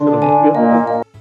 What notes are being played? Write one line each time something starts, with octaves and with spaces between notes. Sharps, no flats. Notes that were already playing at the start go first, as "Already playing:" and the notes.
Already playing: D3 D4 C6
G#5
A#2 A#3 D#5
D#5